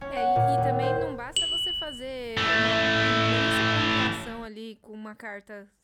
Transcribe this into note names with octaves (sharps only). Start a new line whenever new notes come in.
C#4
F#5
A#2
D#2
C5
F#7
E3 A3